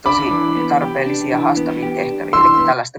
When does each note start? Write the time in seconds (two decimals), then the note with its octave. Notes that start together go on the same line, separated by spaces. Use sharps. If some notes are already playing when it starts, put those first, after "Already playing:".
0.06 D4 B5 D6
0.31 E3
0.56 B3
0.82 G4
1.06 D4
1.32 E3
1.57 B3
1.83 G4
2.08 D4
2.33 E3 C6 E6
2.58 B3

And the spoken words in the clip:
tosi tarpeellisia haastaviin tehtäviin, eli tällaista